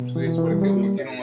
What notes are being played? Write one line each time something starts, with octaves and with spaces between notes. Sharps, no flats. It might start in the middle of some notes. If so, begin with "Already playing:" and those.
Already playing: B2
E3
E3
E3
G3
G3
A#3